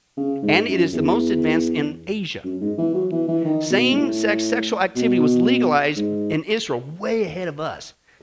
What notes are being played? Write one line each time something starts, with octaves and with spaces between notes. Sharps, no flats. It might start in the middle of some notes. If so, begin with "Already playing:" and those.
C#3
G#2
F#2
E2
F#2
G#2
E3
F#3
E3
E3
D#3
B2
G#2
A2
B2
G#2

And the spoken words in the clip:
And it is the most advanced in Asia. Same sex sexual activity was legalized in Israel way ahead of us.